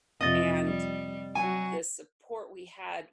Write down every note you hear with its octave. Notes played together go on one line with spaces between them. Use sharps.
F2 C3 F3 D#5 A6
G3
F#3 F#4 G#5